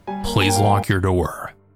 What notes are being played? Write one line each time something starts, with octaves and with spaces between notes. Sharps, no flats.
G3 G#5
A#3
A#3 G#5
G5
G3 F5
G5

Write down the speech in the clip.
Please lock your door.